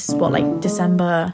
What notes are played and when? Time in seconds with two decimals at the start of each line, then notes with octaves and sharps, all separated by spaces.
0.09 D3
0.26 C#3
0.38 D3
0.51 E3
0.64 G#3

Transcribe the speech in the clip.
is what like December.